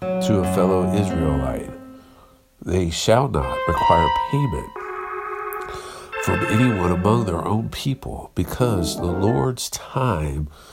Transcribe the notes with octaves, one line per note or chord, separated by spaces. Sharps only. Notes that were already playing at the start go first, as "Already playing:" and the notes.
F#3
F#2
C4
C5
A#5 B5
F#4 G#4
A4 C5 A5
F#3
D#3 C4 D#4 F#4
G3 A4 E5
A#3 B3 D#4 A4 D5 G5
F#4 G4 A#4 C5 F5
F5 G#5 A5 A6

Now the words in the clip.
to a fellow Israelite. They shall not require payment from anyone among their own people, because the Lord's time